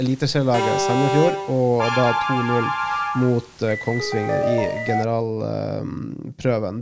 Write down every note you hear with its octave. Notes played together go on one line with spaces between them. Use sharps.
G3
G#5 A5 C6 D6 F6
B6
B6
G#4
G5
D5
D#5
A#5
B6
F#5